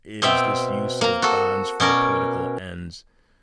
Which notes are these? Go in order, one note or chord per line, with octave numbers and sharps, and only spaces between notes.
B2 C4 E5 G5
A#3 A#5
F#4 A4
B2 C#4 A#4 D5